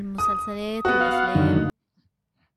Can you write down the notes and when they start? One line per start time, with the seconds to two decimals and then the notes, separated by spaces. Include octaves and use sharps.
0.18 D#6
0.85 B3 F#4
1.01 F5 F#5
1.35 F#2 D3 D#3